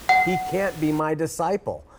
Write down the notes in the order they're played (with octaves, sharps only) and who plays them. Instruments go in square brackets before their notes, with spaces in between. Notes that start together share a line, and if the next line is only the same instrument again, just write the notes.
[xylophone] F#5